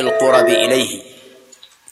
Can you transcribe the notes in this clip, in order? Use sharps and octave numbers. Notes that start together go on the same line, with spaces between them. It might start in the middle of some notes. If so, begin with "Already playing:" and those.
A4 E5
F#4
E5
F4 D#5
C#5
G4